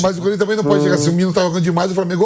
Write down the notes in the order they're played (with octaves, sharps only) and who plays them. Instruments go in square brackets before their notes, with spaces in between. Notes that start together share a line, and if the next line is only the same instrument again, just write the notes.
[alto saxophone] D3